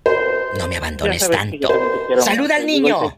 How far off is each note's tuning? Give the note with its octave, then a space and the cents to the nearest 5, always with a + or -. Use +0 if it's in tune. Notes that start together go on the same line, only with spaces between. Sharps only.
C5 -20
C5 -25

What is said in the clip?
No me abandones tanto. Saluda al niño.